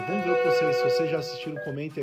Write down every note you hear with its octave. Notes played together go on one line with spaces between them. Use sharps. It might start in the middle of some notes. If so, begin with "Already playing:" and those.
Already playing: F#4
C5
B4
B4
B4
B4
D5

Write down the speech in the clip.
vamos ver o que vocês. Se vocês já assistiram, comentem